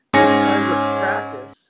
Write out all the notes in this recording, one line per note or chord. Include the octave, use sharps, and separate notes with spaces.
G#2 C#4 G#5 A#6 C#7